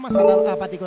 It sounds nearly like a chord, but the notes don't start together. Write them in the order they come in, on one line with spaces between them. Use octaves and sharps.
A3 D5 G#4 A4